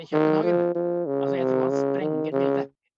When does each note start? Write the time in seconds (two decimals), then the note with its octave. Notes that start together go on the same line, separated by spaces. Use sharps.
0.13 D#3
0.43 F3
0.75 F3
1.07 C#3
1.38 C3
1.70 C#3
2.01 D#3
2.32 C#3